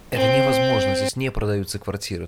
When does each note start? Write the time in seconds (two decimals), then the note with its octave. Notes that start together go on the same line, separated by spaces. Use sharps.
0.16 C4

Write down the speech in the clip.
Это невозможно, здесь не продаются квартиры.